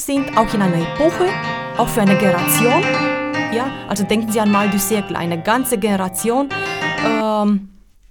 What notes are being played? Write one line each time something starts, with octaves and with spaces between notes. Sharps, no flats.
C3 D4
A#3
D#3 G3 A3
C4
C3 A#3
A#3
D#3 G3 A3
A#3
C3 A#3
D#3 G3
C3 C4
C4
D#3 G3 D4
D4
A#2 D4
C4
D4
G3
A#2 D#4
G3
A#2
G3
A4
G4
A#2 F4
G3
A2
G3
A2
G3
A2 G4
F4
G3 D#4
D4